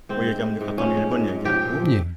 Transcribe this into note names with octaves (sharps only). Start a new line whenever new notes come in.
G#2 C4
G#2
G#2
G#2
F3 C#4
G#2
G#2
G#2
F3 G4
A#2
F3